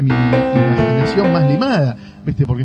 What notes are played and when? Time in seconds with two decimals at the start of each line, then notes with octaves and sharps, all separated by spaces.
0.10 C2
0.33 C4
0.55 A#2
0.78 A3
1.01 C2
1.24 C4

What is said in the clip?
mi imaginación más limada, ¿viste? Porque